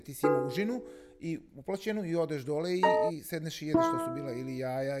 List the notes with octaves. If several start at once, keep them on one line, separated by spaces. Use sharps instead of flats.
D4 F#4 A4 B4
A4 D#5 A5 A#5
E4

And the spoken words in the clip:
ti si imao užinu i uplaćenu i odeš dole i, i sedneš i jedeš što su bila ili jaja